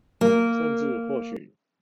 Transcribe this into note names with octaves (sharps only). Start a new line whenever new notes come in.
A#3